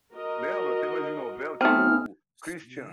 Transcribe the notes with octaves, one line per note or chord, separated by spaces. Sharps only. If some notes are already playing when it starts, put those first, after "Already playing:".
F#4 A#4 D#5
A3 B3 C4 D#4 G#5 F6